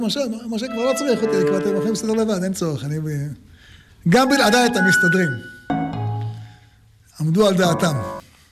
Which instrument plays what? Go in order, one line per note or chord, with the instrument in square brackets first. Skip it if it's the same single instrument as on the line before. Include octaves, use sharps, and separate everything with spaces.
[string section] E5
D3
[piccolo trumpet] G#5
F#6
[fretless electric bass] E3 A3 C#4 [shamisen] F#5
[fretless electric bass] A2 [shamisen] G#4
[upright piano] G1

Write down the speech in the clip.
משה, משה כבר לא צריך אותי, אני כבר אתם יכולים להסתדר לבד, אין צורך, אני... גם בלעדיי אתם מסתדרים. עמדו על דעתם.